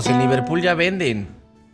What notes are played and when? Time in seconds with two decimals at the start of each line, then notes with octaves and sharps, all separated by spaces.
0.05 B3 F#5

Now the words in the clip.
Si en Liverpool ya venden.